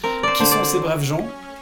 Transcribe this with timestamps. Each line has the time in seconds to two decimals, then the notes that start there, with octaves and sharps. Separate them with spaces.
0.03 C4 A#4
0.23 C5 D5
0.39 D3 C5
0.51 D5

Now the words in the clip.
Qui sont ces braves gens?